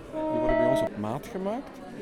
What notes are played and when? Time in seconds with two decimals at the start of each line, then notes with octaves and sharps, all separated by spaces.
0.14 D#4
0.49 E5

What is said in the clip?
Die worden bij ons op maat gemaakt.